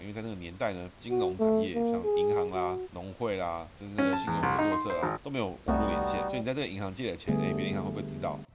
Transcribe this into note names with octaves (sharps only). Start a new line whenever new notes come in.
F#4
A3
A#3
G#4
F#4
C#4
A5
E2
C2
D#4
C6
C5
G#1
C2 G3 A3 B3 D#4 F#4
D3 G3 A3 B3 G#4